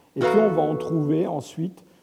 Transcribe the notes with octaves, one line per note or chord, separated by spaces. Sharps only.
E2 F#4 A4 B4 F5 A#5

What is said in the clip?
et puis on va en trouver ensuite